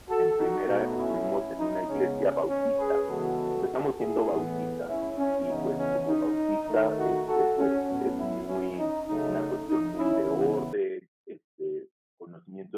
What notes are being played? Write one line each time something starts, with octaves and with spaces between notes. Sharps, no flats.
F#4 A4
D#4 F#4
B2 A3
C#4 E4
D#4
C#3 G#3 B3 C#4
C#4
C#4
G#4 B4
C#3 E3 G#3 B3 F#4 A4
E4 G#4
A2 E3 B3
C#4 E4
C#4
C#3 E3 B3 D#4
C#4
D#4
D#3 A3
D#4 F#4
F#4 A4
C#4
A2 F#3 B3
C#4 E4
C#4
D#4
C#3 F#3 A3 D#4
D#4
C#4 E4
C#3 E3 B3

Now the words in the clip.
en primera estuvimos en una iglesia bautista. Empezamos siendo bautistas y pues como bautista, este, pues es muy, una cuestión muy de orden, este, conocimiento